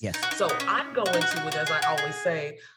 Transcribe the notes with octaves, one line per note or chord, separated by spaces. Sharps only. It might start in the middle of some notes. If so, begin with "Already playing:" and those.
D#4
F#4
D#4
B3
C#4
F#4
D#4
F#4
D#4
F#4
F#4
G#4
F#4
G#4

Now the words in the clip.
Yes. So I go into it, as I always say,